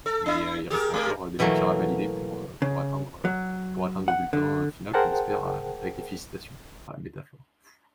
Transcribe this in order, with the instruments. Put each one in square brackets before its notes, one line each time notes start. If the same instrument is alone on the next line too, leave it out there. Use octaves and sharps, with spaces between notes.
[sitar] A4
D4 E4
G4 G#4 A#4
G#3 G4 A#4
[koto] B2 E3 F#3 A3 A#3
[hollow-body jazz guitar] C#3
F#3
F#5
D3
[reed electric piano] G#4 A#4 C5 F#5 G5 A5